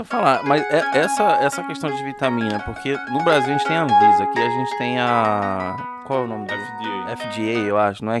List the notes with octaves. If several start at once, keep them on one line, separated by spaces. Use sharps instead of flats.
C#4 C#5
B4
G#4
F#5
C#4 G#5
F#5
G#5
C#4
C#4
G#4
C#4 A#5
G#5
G#5
C#4 F#5
F#5
C#4 F#5
G#5
F#5
G#4 G#5
F#5
C#4 F#5
G#5
G#4
G#4 A#5
G#4
B3 B5
A#5
B3 A#5
B5
B3
F#4
B3 A#5
B3
D#4
B3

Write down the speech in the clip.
ia falar, mas é- essa, essa questão de vitamina, porque no Brasil a gente tem a Anvisa, aqui a gente tem a. Qual é o nome do. FDA. FDA, eu acho, não é?